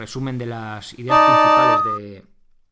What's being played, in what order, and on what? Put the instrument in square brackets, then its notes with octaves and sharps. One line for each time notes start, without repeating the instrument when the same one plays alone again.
[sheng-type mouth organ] D#4 D5 A5 [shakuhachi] D#6